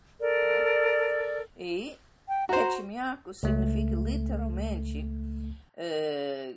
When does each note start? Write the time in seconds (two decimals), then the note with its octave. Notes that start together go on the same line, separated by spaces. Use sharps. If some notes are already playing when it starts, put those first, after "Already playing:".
0.20 A4 A#4 D5
2.28 G5
2.49 F#4 C5 A#5
3.43 C#2 A3